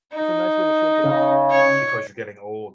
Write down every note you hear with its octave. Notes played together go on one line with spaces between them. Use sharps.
D#4
C#3
C#5